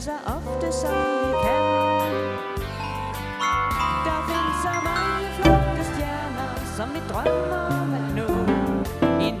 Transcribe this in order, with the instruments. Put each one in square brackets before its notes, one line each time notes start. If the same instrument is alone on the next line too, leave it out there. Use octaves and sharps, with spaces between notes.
[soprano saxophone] B3 [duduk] C5
[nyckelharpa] G4
[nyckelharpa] D#5 [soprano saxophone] A#5
[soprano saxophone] G4
[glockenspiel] A5 B5
B5 C#6 E6 F6 C7 C#7
B5 C6 D#6 E7
C6 C#6 G#6
C7
E6 F#6 G6 C#7
[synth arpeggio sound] B1 C#3 E4 D5 G5
[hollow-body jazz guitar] B4 D#5
C#3
F#2 F4
G3 A3 C4 C#4 G4
E3 C4 D4 E4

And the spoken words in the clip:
Så ofte som vi kan. Der findes så mange flotte stjerner Som vi drømmer om at nå. En